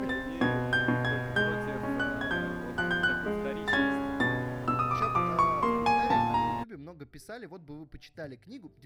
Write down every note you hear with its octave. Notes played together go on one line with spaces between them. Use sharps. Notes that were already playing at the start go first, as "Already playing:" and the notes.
Already playing: G3 C4
A6
B2 G#6
G6
B2
G#6
G#3 G6
C#4
F#6
G#6
F3 G6
F3 F#6
G6
F#6
G#3
A6
C#4 G#6
B2 A6
B2 E6
D#6
D6
D#6
F3 D6
C#6
A#3 C6
G#5
A#2 A5
A#5